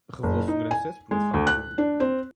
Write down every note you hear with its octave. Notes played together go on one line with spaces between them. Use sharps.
F#1
D#4
G#5
G#3
D2
F#6
D4
C4